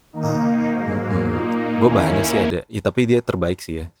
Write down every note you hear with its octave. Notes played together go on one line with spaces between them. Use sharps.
D#3 A#3 D#4
G#2 F#3 A#3
A#2 A#3 D#4
D#2 D#3 A#3 C#4 E4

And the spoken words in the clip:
Ah. Gue banyak sih ada, ya, tapi dia terbaik sih ya.